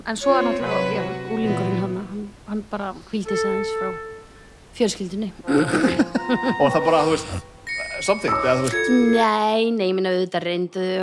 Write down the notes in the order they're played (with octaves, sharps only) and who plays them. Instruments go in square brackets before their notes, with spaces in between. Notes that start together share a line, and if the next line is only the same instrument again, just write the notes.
[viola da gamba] C4 F4 C#5
C3 F#3 B4
F#4
A#2 E3 B3
[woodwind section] A4
[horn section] F3
F3 C5 G#5
[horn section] B3 A#5 [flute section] F4
[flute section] B4 G5 C#6
[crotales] A#6 C#7
[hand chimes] C#5 [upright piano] D6 E6
[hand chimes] F4 A4 C#7 [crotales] G#6